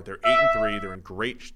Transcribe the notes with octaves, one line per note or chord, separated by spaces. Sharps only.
E5